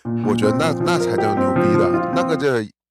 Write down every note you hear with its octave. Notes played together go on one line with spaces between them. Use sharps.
A#2
A#2
C4
F3
F3
A#4
G4
C4
F3
F3
F4
C4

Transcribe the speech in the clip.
我觉得那那才叫牛逼的。那个这